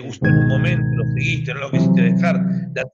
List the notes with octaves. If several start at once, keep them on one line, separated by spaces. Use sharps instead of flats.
C#2 G#2 B2 D#3 G#6
C3 E3 F#3